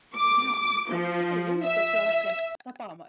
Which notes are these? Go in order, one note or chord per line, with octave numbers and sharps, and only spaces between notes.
D6
F3
E5